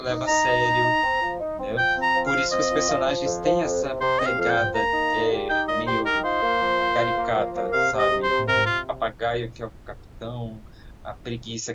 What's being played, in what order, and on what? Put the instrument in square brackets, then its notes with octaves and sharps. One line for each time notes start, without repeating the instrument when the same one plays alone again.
[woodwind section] D#4
[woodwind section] D#4 [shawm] A#5
[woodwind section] D#4
D#4
D#4
C4
F3
D#4
C4
[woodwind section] F3 [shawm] G5
[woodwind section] C4
[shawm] A#5
[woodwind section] F3
[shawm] F5
[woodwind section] F3
[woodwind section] C4 [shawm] D#5
[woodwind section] F3
F3
F3
F2
F3
F2
C3
[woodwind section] C3 [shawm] C5
[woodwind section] C3 [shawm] D#5
[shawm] F5
[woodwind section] F2 [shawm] F5
[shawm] G5
[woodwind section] F3
[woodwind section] A#3 [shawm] A#5
[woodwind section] D#4
A#2
G4
[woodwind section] D#4 [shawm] G5
[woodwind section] A#2 [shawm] D#5
[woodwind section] G4 [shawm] C5
[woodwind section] D#4 [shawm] A#4
[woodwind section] F4 [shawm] C5
[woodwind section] A#3
F3
A#3
F4
A#3
F3
A#3
[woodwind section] C3 [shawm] F5
[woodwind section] C3
[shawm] D#5
[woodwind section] C3
[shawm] C5
[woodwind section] C3
[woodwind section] C3 [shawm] A#4
[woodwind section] C3 [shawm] F4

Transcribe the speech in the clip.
leva a sério, entendeu? Por isso que os personagens têm essa pegada é, meio caricata, sabe? Uhum. Papagaio que é o capitão, a preguiça